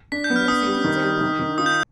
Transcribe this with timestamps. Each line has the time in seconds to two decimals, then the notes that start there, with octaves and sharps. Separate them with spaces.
0.12 D4 B6
0.24 G6
0.30 B3
0.36 F6
0.48 D4 D#6
0.67 G3
0.85 D#3
1.03 G3
1.21 D#3
1.39 D#3
1.58 F4 D#6
1.66 G6